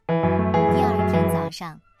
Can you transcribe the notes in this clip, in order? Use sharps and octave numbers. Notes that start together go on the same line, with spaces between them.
E3
F#2
A3
E3 G#4
F#2
A3
F#2
E3
E3